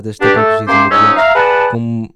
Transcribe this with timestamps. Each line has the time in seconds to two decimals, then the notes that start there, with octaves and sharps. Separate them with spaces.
0.20 B3 D4 G4
0.36 A3 A4
0.68 C3 A#3 C#4 C5 C6 D6
0.90 C#2 G#2 G3 C#4 D#4 E6
1.17 E5 F5 A#5
1.35 G#4 B4 D5 F#5 A5